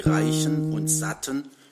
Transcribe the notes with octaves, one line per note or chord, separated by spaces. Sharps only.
D#3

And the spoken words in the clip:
Reichen und Satten